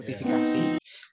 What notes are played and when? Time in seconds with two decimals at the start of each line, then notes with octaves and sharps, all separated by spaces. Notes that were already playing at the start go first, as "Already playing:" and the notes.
0.24 B3 C4 D#4
0.58 F3